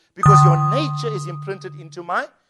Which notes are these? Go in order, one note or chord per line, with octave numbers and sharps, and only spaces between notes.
D3 D#6